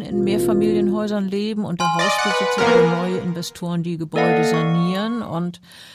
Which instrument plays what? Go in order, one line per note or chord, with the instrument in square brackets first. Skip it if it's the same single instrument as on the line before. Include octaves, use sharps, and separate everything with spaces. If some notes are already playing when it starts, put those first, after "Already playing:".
[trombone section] A1 B2 F4
[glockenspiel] G#5 C6 F6
[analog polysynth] D5 D#5
F#5
B4
A#3 B3 A#4
[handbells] A#3 A4 D5 D#5 F5 F#5
C#6